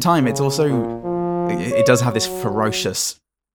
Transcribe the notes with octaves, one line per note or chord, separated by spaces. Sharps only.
C#3
A#2
F3
C#5
F#3